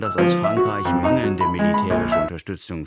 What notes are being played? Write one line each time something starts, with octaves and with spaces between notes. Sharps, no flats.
E6
F3
E5
F#4
F2
D#4
F#3
B5
G#3
B5
A#1
E5